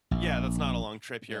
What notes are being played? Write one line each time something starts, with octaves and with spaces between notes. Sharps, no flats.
A#1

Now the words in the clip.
yeah, that's not a long trip here.